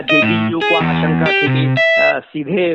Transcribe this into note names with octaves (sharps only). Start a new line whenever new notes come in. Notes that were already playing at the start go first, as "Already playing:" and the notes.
D#5
A2
G#4
E2
G4
C3
E5